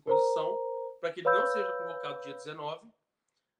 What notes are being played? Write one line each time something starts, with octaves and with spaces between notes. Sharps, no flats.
A#4 C5 A#5
B4 C#5 F5 B5 E6 G6